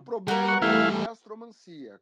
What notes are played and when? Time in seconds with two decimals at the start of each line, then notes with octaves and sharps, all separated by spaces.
0.28 G3 F#4 A#4
0.48 F#5 C#6
0.62 E2 G3 A3 E4 F5